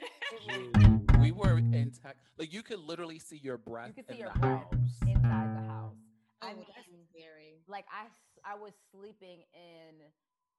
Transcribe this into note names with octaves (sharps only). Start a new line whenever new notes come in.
G#2
A2
B2
A#2
A#2
B2
C3
B2
A#2
B2
A#2
A2